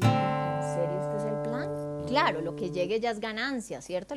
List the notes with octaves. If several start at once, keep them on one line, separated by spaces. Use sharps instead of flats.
D3 C4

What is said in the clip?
Y digo, ¿en serio este es el plan? Claro, lo que llegue ya es ganancia, ¿cierto?